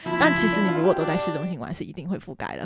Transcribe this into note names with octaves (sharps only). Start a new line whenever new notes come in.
F3 E4
F3
F3
D4
F4
G4
D4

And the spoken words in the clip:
但其实你如果都在市中心玩，是一定会覆盖的。